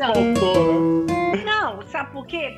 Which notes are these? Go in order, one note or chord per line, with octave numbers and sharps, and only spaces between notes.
A#3
C#5
E3
F4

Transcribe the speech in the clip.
te faltou, né? Não, sabe por quê?